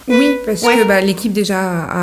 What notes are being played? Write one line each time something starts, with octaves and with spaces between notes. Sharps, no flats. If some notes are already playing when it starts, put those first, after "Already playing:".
B4
A#4